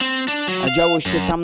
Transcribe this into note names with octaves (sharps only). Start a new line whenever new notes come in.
C4
D4
F#3
F5
F#2